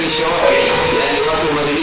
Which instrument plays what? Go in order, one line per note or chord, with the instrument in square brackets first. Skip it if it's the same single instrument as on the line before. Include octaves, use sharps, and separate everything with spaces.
[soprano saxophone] A#4
[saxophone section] B4 [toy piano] C#5 D5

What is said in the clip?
ni yani watu wa